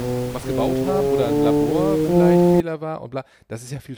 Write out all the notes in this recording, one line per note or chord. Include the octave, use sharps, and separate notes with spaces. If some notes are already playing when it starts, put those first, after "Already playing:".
Already playing: B2
C3
C#3
D3
D#3
F3